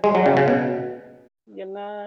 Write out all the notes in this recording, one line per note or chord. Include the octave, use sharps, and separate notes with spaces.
G#3
F#3
C#3
C#3
B2